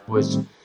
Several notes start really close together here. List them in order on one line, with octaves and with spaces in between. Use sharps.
A2 A3 C4 D#3 G3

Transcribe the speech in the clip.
pues,